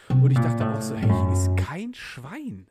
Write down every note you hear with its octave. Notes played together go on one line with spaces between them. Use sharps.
C3
A#2
A2
A2
F#2